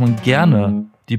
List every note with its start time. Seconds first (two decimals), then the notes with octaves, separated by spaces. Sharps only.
0.06 G2 G3
0.17 F#2 F#3
0.27 G#2 G#3